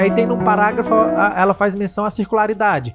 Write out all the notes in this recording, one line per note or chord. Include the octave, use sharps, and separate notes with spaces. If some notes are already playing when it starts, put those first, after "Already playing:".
Already playing: F#3 F#4
E4
E4
F#3 F#4
B3 B4
D#4
E4
E4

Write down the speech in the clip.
aí tem num parágrafo, ela faz menção à circularidade.